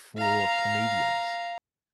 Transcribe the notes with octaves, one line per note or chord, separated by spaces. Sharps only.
F5 A#5